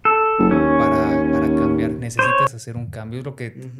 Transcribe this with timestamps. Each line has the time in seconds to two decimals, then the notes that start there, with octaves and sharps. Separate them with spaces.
0.05 A4
0.39 F#1
0.51 D#2 C#4
2.19 C5 C#5